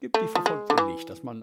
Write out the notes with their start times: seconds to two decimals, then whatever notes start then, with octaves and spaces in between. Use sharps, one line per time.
0.14 A3
0.35 F3
0.46 G#3
0.70 D3
0.78 E3